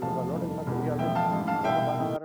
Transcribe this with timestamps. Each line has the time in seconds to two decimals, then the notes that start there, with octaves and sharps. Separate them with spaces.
0.01 F1 E2 C3 F3 F5 A5
0.34 G1 F2 E3
0.67 E1 E2 B2
0.99 A1 A2 F3 E5 G5
1.15 F5 A5
1.31 A1 G2 E3
1.47 F5 A5
1.64 C2 B2 E5 G5
1.98 A2 E3